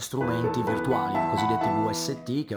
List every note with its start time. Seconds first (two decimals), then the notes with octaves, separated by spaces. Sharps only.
0.21 E2 B4
0.44 A4
0.67 E3 B3 B4
0.91 F#5 B5
1.14 E2 E5 A5
1.38 F#5 B5
1.61 E3 B3 E5 A5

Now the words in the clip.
strumenti virtuali, cosiddetti VST, che